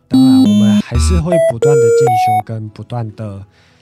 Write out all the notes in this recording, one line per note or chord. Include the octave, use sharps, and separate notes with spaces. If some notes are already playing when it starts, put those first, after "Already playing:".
C4
G#3
D#2
E5
A#4
F#5